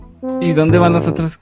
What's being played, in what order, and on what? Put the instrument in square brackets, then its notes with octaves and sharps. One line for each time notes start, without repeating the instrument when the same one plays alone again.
[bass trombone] C4
[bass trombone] D2 [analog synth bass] A2